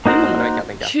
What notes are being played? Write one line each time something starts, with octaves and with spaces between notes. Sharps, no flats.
A#3 D#4 F#4 A#4 C5